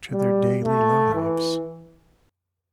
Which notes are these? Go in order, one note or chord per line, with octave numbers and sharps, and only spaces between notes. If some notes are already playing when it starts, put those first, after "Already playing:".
G3
A3
E3